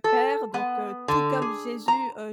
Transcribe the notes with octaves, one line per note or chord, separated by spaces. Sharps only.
A4
B3
D3
G#4
A#5